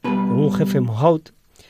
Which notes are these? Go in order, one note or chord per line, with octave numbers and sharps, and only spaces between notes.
B2 G3 B4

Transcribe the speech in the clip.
por un jefe Mohaut,